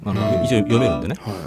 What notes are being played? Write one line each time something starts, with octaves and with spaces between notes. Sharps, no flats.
G3
B2 A3
E2
D4
G3 B3
A3
G3 B3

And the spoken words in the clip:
あの、うん。一応読めるんでね、はい。